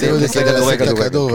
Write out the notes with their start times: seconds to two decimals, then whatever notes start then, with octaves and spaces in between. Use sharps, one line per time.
0.09 G4
0.15 A3
0.21 D#4
0.27 A#3
0.34 C5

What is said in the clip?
כדי לשחק כדורגל.